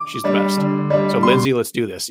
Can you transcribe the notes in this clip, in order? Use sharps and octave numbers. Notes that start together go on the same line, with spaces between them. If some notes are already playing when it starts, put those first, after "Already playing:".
Already playing: D6
G3 D4
D3
G3 D4
B2 C6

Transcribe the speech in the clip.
She's the best. So, Lindsay, let's do this.